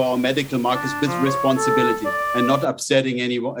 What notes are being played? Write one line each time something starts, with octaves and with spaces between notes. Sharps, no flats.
D4
F3
C#5
A4
D5